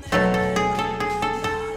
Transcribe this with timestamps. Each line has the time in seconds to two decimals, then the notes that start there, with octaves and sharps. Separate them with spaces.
0.12 B2 F#3 A3 A4
0.34 A4
0.56 G#4
0.79 A4
1.00 G#4
1.22 A4
1.44 A4